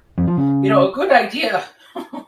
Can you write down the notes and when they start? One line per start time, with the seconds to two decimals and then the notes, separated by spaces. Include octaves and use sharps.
0.18 F2
0.28 F3
0.37 C#3